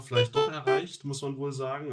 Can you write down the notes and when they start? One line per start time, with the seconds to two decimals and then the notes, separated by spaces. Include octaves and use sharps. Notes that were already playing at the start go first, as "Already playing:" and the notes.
0.16 B4
0.36 A4
0.67 G4